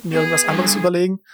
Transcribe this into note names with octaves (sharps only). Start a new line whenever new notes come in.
B3 G#4
G2 D3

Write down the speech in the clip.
mir irgendwas anderes überlegen.